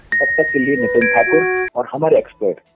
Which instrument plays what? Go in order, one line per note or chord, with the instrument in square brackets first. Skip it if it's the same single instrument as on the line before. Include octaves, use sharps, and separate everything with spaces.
[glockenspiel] A#6
[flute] B4
[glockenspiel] G#6 D7
[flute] F#4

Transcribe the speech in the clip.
तब तक के लिए नितिन ठाकुर और हमारे एक्सपर्ट